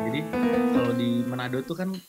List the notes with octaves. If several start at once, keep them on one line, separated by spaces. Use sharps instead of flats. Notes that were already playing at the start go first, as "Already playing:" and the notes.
Already playing: E3 A3
B3
A#3
B3
C4